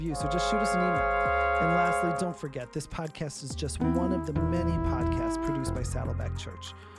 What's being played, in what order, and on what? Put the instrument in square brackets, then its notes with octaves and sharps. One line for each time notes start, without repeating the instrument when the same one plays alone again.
[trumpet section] G#3 G#4 C5 C#5 F5
[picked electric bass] B3 C4 [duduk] E4
[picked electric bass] D#1 E2 [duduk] E4
[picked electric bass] F1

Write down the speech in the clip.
you. So just shoot us an email. And lastly, don't forget this podcast is just one of the many podcasts produced by Saddleback Church.